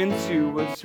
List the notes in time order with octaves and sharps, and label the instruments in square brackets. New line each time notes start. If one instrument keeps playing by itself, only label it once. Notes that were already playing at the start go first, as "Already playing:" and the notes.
Already playing: [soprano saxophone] C#4
[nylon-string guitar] F#2 E3 A3
[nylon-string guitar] E3 B3 [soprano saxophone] C#4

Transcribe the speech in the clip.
into was